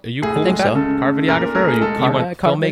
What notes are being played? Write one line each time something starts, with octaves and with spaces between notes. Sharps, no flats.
A2 G#4
G#3
C#3 A4
A3
A#2 A#4
A#4
A3 A#4
G#4
G#3 A4
B2